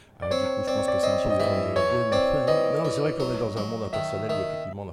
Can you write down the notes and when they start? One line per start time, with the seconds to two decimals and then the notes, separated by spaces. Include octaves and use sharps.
0.22 D5
0.31 C4 C#5
0.67 C4 D5
0.77 C#5
0.88 D5
1.03 C4 D#5
1.30 D#5
1.40 E3 E5
1.76 E3 C#5
2.12 C4 D5
2.47 E3 D#5
2.85 E3
3.20 F#3
3.57 F#3
3.93 D#3 E5
4.29 D#3 E5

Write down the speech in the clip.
Euh, du coup, je pense que c'est Tu important es de. de ma famille. Mais non, mais c'est vrai qu'on est dans un monde impersonnel où effectivement on n'a